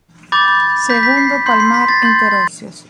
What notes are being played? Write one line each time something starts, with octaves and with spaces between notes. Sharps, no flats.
B5 D6 G6 A6
B5 D6 G6 B6
B6
C7
B6
C6 G6 C7
C7
B6
A6
C6 G6
A6